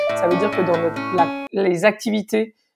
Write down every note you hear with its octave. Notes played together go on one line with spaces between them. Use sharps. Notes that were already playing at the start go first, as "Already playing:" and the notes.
Already playing: D5
A2
C#4
A2
A2
C#4
C#4